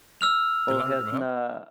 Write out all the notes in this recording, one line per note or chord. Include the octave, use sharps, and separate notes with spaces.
E6 F6 F7